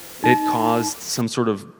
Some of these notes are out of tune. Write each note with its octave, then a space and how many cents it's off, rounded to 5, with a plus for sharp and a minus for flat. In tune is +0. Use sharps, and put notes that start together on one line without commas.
D#4 -5 A5 -40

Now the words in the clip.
it caused some sort of